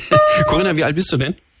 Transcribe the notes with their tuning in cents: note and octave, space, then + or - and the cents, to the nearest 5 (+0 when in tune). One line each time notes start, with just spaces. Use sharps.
D#5 -40